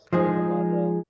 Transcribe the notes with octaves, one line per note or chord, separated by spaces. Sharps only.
F3 G#3 D#4 G#4